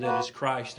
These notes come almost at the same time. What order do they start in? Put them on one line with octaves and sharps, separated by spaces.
A#3 F#4 B4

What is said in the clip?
that is Christ